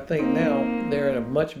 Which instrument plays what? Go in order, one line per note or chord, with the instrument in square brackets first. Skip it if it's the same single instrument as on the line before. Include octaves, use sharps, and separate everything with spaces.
[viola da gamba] A#3 [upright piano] C4 D#4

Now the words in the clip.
think now they're in a much